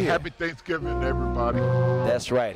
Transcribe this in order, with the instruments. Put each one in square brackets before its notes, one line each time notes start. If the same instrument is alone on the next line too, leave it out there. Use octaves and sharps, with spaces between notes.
[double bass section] B1 F#3 [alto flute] F4
[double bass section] G2 F3 [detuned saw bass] B2 [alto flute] C5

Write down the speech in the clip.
here. happy Thanksgiving, everybody. That's right.